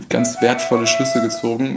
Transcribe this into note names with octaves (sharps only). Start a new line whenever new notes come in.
E5
F#5
E5
C#5
E5